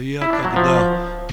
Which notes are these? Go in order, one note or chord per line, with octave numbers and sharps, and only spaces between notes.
E4
D4
F#3
F3